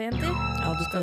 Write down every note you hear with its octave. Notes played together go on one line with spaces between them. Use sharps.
D2 A#2 F#3 E6